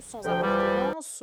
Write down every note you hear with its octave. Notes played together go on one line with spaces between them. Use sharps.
D2 C3 F3 G5
E2 F3 G3